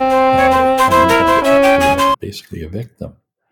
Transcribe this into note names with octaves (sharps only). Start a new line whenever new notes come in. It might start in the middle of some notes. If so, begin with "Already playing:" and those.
Already playing: C4
C5
C#5
C5
C5
E4 C5
A#4
C5
C#4 E5
G5
G#5
C6